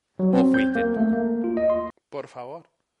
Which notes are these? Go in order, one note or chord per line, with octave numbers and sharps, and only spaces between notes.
F#3
C4
G6
A#3
A3
A#3
F4
D#5
C6